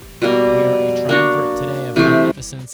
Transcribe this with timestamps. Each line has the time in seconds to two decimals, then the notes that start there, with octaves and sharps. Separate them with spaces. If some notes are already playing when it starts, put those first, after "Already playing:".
0.22 B2 G3 A#3
1.09 A#3 D4 F#4
1.96 C3 E3 A3